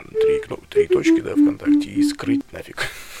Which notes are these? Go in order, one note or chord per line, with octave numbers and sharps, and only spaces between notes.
A4
G#4
F#4
E4
D4
D4
D4
C#4